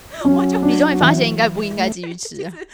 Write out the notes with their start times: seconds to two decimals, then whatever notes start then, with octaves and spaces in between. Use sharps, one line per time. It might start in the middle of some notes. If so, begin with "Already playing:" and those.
0.25 F#3 C#4
0.62 D4
1.00 E3 E4
1.76 A3